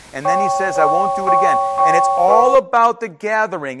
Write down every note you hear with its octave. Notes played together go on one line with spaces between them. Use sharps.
C#5 G5 C#6
C#5 G5 C#6
C#5 G5 C#6
C#5 G5 C#6
B4 F#5 C#6